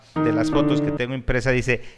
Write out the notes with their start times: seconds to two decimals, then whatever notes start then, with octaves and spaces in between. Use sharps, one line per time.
0.16 D#3 D#4
0.52 D3 D4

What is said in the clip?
de las fotos que tengo impresa dice,